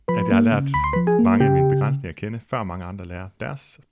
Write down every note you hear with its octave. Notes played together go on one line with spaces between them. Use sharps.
F3 B4 B5
A#3
C#3
D2 B5
C6
B4 B5
F3
G#4 G#5
A#3
C#3 G4 G5